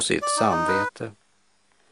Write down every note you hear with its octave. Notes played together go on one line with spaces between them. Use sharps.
D5
D#4
D#4
B4